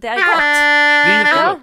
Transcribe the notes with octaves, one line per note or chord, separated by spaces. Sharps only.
G4
F4
E4
D4
D4
E4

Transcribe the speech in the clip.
Det är gott. Det är jättegott, Ja.